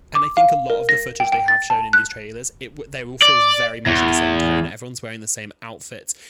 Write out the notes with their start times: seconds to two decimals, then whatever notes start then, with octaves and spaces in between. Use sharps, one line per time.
0.15 D6
0.37 F5
0.70 A#4
0.89 A#6
1.20 G5
1.32 G5
1.48 A6
1.70 A5
1.93 F#6
3.22 D5
3.87 E2